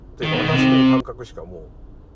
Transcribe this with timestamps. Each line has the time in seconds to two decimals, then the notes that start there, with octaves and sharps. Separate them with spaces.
0.23 D#3
0.33 B2
0.43 D#3
0.53 C3